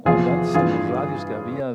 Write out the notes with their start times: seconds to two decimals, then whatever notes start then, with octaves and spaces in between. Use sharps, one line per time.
0.05 E2 C3 F3 F4 G#4
0.54 G2 E3 F4 G#4